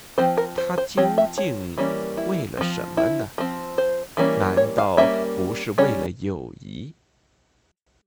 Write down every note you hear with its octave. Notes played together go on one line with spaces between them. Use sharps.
F3 C4 C5
A#4
C5
C5
F3 C4 C#5
E5
C#5
E3 G3 A#3 C#4
E4
F3 C4
E4
F3 C4
C5
E3 G3 A#3 C#4
C#5
F5
G3 A#3 C#4 E5
G3 C#4 C#5